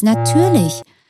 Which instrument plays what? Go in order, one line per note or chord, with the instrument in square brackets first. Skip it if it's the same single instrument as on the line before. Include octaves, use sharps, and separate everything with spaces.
[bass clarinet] A#2